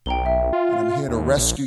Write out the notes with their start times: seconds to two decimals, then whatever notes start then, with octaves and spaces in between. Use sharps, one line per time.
0.06 B1 G5 A#5 G7
0.26 E5
0.53 F4
1.08 D#2
1.37 A#1